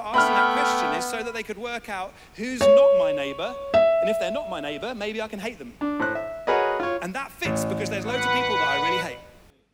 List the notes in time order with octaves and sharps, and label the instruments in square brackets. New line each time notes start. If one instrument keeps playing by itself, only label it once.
[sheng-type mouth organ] A3 E5 G5 [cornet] B3 [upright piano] B5 F6
[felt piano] C#5
E5
[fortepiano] D4
A2 C5 F#6
E5
F#4 G#4 A#4 B4 C#5 D#5
F4 C#5
[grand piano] A1
[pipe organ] B4 F#5